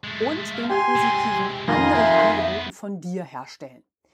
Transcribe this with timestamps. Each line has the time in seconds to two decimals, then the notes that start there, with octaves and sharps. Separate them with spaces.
0.04 G#3 A3
0.54 F5
0.70 G4 G#5 C6 G#6
0.95 C3 G#3
1.68 F2 D#3 D#5 F5 G#5 A#5 C6
1.95 B3 C5 E5